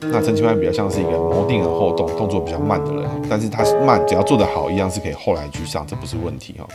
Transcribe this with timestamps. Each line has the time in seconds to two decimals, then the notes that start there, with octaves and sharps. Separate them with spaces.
0.02 D#3
0.86 E2
2.57 D3
3.59 G#4 C#5 D#5 G#5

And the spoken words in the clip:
那陈其迈比较像是一个谋定而后动、动作比较慢的人。但是他慢，只要做得好，一样是可以后来居上，这不是问题哈。